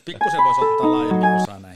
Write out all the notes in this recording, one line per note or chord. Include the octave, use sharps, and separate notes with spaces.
G#5
B5
A4
D#4
F#3
G#5